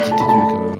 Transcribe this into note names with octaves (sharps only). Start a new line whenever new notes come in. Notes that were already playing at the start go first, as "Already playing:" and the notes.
Already playing: A3 D5
A5
B5
A3 A5
A5